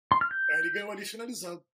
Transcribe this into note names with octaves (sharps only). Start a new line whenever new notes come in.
C6
F6
G6